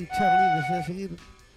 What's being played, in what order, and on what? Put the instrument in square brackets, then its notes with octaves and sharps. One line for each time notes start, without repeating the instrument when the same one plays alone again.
[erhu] F#5